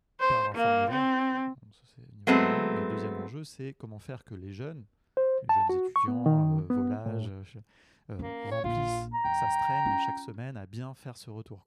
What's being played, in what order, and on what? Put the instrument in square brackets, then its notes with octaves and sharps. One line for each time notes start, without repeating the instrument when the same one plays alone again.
[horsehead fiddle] C5
A#3
C4
[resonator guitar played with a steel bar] F#3 G#3 A3 B3 C4
[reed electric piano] C5
A5
F#4
C#6
B3
D#3
B3
A2
[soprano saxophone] A#3 [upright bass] C#4
[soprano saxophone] C#5
[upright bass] A#1 [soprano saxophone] F4
[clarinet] A#5
[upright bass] F2 [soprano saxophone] G5
[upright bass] C#4 F4